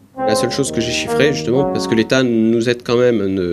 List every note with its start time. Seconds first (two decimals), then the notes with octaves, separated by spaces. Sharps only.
0.17 C#2 C#3 C4
0.62 D#2 D#3
1.07 D#2 D#3 A#3
1.53 C#2 C#3 F#3